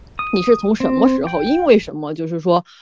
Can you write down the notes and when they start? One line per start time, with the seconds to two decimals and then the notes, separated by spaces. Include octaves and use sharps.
0.19 D#6
0.80 C4
1.27 G5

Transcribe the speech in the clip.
你是从什么时候，因为什么，就是说